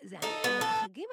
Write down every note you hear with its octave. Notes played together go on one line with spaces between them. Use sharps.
D#4 A4
B3
A4